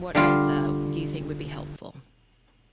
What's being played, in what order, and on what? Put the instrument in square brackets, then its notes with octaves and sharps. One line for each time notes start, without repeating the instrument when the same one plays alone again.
[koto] D3 G3 F4